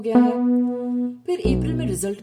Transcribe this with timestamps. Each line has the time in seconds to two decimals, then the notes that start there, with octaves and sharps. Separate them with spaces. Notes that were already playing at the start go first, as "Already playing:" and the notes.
0.15 B3
1.45 B1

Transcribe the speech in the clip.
गया है। फिर अप्रैल में रिज़ल्ट